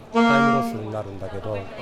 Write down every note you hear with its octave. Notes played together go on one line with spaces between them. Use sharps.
A#3